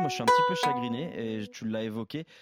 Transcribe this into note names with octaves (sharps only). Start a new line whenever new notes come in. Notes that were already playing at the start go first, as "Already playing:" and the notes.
Already playing: F#4
B4
B3